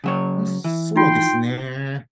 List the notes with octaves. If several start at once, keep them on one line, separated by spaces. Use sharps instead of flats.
C#3 F#3 C#5
E3
D#4 F4 G5 C6